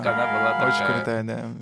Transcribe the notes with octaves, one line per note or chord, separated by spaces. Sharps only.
G#3 F#4 A#4 F5 B5 F6